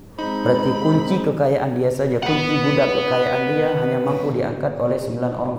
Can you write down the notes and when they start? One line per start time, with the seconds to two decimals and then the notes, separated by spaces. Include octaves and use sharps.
0.19 G#3 C4 D#4 B5
2.23 B4 F#5